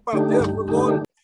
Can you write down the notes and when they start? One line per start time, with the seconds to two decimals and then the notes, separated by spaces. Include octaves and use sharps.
0.13 D3 A3 D#4 G4
0.40 G2
0.68 D3 A3 D#4 G4